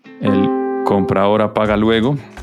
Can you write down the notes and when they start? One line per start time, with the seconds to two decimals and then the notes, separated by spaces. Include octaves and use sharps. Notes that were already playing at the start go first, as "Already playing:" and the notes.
0.27 C4 G4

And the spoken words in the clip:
el compra ahora, paga luego.